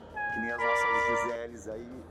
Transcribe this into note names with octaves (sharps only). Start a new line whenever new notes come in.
G#5
A#4 D5 B5 D6